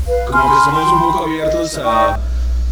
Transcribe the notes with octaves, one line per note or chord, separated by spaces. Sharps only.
B4 F5
G#5 B5 C6 F6
G5 B5 C6
D#5
D#4 D5 G5 C#6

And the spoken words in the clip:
como que somos un poco abiertos a,